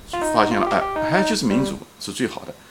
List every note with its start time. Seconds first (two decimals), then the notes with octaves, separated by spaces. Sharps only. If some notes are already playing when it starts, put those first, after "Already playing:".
0.13 F4
0.22 D#4
0.51 F4
0.67 G4
0.81 G4
0.96 D#4
1.12 D#4
1.51 G3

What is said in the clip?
发现了，哎，还就是民主是最好的。